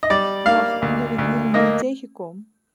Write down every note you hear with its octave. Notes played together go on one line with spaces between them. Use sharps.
D#5
G3 D5
A#3 F5
D2
D2
A#3 D#5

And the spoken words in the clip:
Maar omdat ik jullie niet tegenkom,